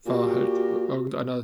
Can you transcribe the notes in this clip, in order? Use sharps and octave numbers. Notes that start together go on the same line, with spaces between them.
A#2 F#4 G4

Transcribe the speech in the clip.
war halt irgendeiner